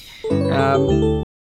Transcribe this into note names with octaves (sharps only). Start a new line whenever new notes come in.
A4
G2 D3 G3 C#4 E4 B4
C#5
B4
A4
G4
D2 D3 A3 E4 G4
A4